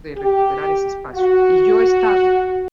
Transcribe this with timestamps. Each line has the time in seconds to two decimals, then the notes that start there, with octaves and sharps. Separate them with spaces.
0.17 G4
1.15 F#4